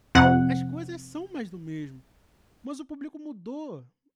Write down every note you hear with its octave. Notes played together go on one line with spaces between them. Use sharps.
F2 C3 F#5